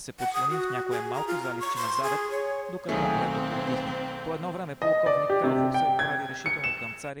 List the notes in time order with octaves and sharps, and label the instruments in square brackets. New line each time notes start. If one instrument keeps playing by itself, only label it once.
[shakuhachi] F#5
D#6
F#4
G#4
A#5
F4
A#5
C#6
C6
G#4
C#5
[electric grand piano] B1 D#3 [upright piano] A3 [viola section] C4 [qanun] G#4
[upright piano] D#5
D5
G4
C3
G5
G#6
C#7
E7